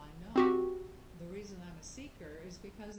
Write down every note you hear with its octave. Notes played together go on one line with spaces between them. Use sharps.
C4 F#4 G4